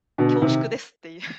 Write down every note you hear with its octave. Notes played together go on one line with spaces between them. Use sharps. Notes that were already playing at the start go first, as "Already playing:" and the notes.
B2 D3
C3 D#3